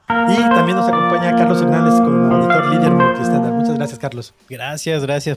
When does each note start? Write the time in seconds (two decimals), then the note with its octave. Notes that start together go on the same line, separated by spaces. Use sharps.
0.10 A#3 A#4
0.38 A#3
0.51 C5
0.65 A#3
0.93 F3 D5
1.21 A#3
1.48 F3
1.76 A#3
2.03 F3
2.31 F3
2.50 F5
2.58 A#3 D5
2.86 F3
3.00 C5
3.14 A#3